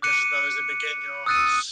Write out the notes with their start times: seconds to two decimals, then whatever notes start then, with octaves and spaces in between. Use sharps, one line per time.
0.02 D6 F#6 C#7 D#7
1.26 D#6 E6 F#6 A6 C#7 D#7